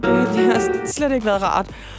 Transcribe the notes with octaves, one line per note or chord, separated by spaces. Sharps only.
A2 F#3 A#3
F#4
G4